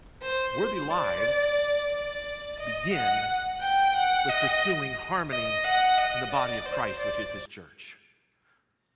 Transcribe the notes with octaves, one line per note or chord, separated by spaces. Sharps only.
C5
C5
D5
D5
D#5
F#5
G5
F#5
D#5
D#5
F#5
D#5
D5
C5
D5